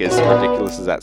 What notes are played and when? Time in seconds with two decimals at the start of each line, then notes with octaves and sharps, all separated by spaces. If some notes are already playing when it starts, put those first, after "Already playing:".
0.05 F#3
0.11 F#4
0.17 E3
0.23 D3
0.29 B3